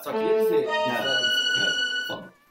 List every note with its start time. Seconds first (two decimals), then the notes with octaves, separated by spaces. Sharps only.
0.12 A3
0.68 D#5 A#5
1.02 F#6